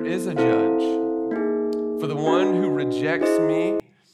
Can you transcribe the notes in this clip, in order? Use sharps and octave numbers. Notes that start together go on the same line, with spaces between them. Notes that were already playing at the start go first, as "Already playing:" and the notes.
Already playing: B3 E4 A4 C5
C4 E4 A4 C5 F5
A#3 D#4 G#4
D4 F#4 B4 D#5
E4 G#4 C5 D#5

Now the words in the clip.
is a judge. For the one who rejects me